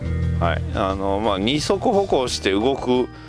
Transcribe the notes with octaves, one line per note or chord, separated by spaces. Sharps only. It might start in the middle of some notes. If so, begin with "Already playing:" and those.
E2 B2